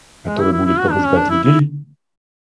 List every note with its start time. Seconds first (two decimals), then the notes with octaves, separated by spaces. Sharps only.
0.27 G#3
0.40 E4
0.53 E4
0.65 E4
0.79 F#4
0.91 D4
1.05 C#4
1.17 D4
1.30 E4
1.44 E4